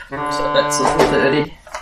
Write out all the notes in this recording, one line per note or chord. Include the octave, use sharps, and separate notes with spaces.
C#3
D3
E3
D3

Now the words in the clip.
So that's a 30.